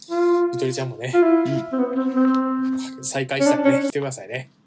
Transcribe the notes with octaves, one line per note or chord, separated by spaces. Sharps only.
F4
F4
E4
C4
B3
C4
C4
C#4
D4
C#4